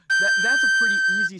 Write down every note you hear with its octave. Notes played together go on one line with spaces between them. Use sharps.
G6